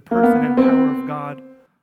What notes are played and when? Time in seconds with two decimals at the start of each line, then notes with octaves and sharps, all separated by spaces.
0.11 A#3
0.23 B3
0.57 C4